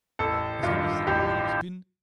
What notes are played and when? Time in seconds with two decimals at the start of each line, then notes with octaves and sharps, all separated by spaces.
0.19 A1 A4
0.63 G2 D#3 F4
1.07 A1 G4